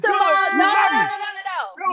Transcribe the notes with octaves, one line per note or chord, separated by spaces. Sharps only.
G4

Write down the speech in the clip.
good, all, you no, no, love no, no, no, no, no.